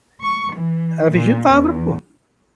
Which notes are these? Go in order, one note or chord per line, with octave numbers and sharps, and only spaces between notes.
C#6
E3
A#2
E2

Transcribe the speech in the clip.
A Vigílio Távora, pô.